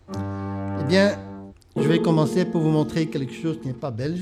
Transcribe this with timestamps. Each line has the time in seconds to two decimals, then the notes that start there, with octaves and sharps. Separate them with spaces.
0.11 G2
1.76 F3 A3 A#3 G#4 A4